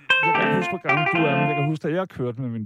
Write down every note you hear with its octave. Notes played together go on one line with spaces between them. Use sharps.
C5
A4
D3 A3 C4 G4
F4
G4
F4
G4
F3 A3 C4 F4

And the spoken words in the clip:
jeg kan ja. ikke huske, hvor gammel du er, men jeg kan huske, at jeg kørte med mine